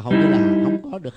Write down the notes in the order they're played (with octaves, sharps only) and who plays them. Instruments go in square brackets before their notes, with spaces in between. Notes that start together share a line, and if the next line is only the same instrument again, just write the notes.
[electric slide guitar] G3 D#4 E4